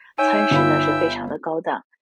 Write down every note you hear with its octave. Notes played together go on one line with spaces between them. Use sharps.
D#4 C#5 E5 G5 G#5 E6
G1 F4 B5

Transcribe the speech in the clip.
餐食呢是非常的高档，